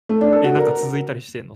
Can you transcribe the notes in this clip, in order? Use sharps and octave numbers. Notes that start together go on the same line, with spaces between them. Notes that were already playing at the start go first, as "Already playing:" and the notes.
A3
D4
A4
F#4
A#4